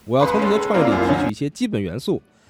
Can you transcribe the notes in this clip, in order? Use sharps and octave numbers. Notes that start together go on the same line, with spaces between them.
C#2 B4 C6
G#3 C#4 A4
A#3 C4 E4 F4 A#4 D5
C2 F#2 F4
D3 C#4 D#4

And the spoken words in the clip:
我要从这些创意里提取一些基本元素，